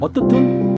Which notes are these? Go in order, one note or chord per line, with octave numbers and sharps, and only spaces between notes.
C3 G3 C4 F4
G3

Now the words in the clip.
어떻든